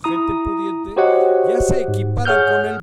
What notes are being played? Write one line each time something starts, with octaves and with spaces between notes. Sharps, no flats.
E4 A#5 D#6
F#4 G4 C5 C#5 D#5 F#5
G#2
G#4 C#5 F#5 F6 G6